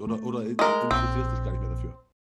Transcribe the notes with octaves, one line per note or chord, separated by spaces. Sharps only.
A3
G#3 A#4
A#1 C4